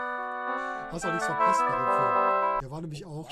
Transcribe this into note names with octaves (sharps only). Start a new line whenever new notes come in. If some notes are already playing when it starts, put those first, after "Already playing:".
Already playing: B3 D5 F#5
F#4
C4
A3
A3 E5 G5
D5 F#5
E4
C5 E5
B3 E5
D5
C5 E5
G3
G3
E4